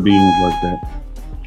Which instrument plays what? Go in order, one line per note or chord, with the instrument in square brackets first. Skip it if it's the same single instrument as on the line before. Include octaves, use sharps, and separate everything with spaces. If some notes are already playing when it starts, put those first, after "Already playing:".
[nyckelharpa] G#5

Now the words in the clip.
beings like that? I